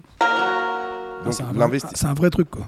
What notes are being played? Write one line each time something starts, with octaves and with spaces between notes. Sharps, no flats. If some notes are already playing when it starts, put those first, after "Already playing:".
A#3 A#4
F#3 F#4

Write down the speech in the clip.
Ah, Donc c'est un, vrai- l'investi- ah, c'est un vrai truc, quoi.